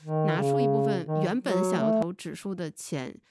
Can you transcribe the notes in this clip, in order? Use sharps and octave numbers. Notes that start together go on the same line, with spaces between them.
D#3
C#3
D#3
F#3
A3